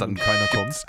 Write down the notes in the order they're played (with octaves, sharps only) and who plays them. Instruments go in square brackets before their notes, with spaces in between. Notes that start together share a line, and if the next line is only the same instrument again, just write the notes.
[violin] D#5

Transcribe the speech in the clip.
dann und keiner kommt.